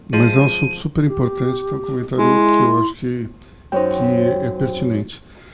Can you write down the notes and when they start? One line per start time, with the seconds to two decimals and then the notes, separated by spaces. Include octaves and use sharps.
0.13 F3 G#3 D#7
1.07 G4
2.18 G#3 E4 C6
3.72 F#2 D#4 C5 C#5 G5